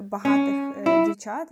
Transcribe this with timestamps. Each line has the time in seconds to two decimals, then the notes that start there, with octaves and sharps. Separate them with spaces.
0.25 C#4
0.86 E4